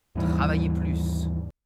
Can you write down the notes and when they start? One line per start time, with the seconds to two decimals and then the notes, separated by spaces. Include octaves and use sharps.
0.15 D#2 G#2 E3 G3